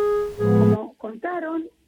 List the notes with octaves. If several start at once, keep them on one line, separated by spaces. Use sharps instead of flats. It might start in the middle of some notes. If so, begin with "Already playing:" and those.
Already playing: G#4
A2 F3 G#3 B3 G#4